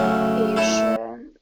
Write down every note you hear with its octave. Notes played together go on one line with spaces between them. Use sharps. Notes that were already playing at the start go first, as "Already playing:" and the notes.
Already playing: C#3 F#3 A3 C#4
A3 E4 A4